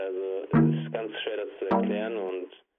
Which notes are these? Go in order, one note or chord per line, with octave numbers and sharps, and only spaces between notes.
D#3 A#3 E4
G3 A#3 E4